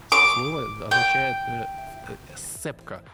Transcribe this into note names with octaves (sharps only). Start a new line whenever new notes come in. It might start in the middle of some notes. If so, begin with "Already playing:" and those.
D6
G5